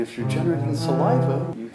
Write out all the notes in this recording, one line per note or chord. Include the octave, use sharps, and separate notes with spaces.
G#2 C3
A#2 C#3
C3 E3